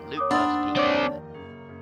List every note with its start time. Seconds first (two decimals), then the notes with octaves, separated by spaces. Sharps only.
0.17 C#5 D6 D#6
0.31 D4 F#5 B5 C6 D#6 E6 A6
0.76 C4 C#5 D5